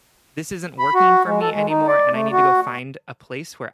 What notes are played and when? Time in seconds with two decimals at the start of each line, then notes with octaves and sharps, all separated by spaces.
0.79 B5
0.94 F#4
1.27 G#3
1.41 A4
1.55 G#3
1.70 D#4
1.87 D5
2.13 A3
2.32 F#4